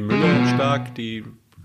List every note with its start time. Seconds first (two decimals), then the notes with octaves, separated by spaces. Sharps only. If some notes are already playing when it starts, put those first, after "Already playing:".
0.11 G#3
0.22 F3
0.32 B2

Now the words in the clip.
Müller stark, die